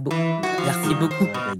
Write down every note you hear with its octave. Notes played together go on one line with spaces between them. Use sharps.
E3
F#4
F3
D#3
C5
B2